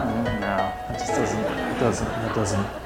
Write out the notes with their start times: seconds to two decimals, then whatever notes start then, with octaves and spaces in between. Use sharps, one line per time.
0.09 C#5
0.25 B4 D#5
0.42 C#5 E5
0.58 D#5 F#5
0.94 E5
1.01 F#5
1.08 E4 A4 E5 G#5
1.57 D#5